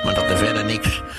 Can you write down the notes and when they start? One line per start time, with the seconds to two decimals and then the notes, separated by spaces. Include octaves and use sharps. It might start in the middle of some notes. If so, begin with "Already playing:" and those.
Already playing: A#3 D#5
0.16 A#3 C#4
0.36 C4 D#4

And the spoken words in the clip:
maar dat er verder niks,